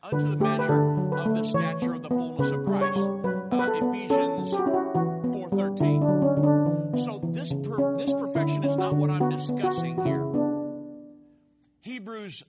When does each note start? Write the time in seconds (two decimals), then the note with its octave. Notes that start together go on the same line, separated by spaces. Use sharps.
0.12 D3 B4
0.40 A3 G4
0.59 B4
0.69 D3 A4
0.97 F#3
1.12 B4
1.25 A3
1.54 E3 C#5
1.82 B3
2.11 B3
2.39 C#3 B4
2.67 G3
2.81 C#5
2.95 G3
3.24 F#3 B4
3.52 B3
3.59 B4
3.68 A4
3.81 B3
4.10 C#4 A4
4.38 F#3
4.52 G4
4.59 F#4
4.66 C#4 E4
4.74 F#4
4.95 E3 F#4
5.24 B3
5.52 G3
5.80 D3 E4
6.01 D4
6.08 F#3
6.22 C#4
6.37 D3
6.43 D4
6.66 E3
6.94 B3
7.23 E3
7.51 C#3
7.78 C#4
8.08 C#4
8.35 D3 E4
8.63 C#4
8.78 F#4
8.92 D3
9.20 B3 F#4
9.49 B3
9.64 F#4
9.78 E3
9.98 F#4
10.05 C#3 E4
10.34 B3 D4